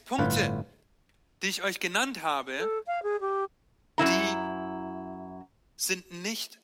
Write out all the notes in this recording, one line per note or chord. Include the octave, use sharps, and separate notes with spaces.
G1 A2 F4 B4
A4
F5
G#4
G4
F#2 C#3 E4 A#5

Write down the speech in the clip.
Punkte, die ich euch genannt habe, die sind nicht